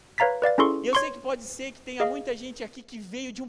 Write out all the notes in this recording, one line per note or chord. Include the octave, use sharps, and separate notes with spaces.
B4 C#5 F5 A#5 A6 B6
B4 D5 F5 A6
C#4 E4 G#4 A4 C6 C#6
C#5 C6 C#6
G#4 D#5 F5